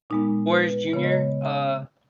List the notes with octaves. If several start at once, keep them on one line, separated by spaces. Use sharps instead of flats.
A#2 G#3 B3 D#4
B4
C#3 G#3 B3 C#5
D#5
C#5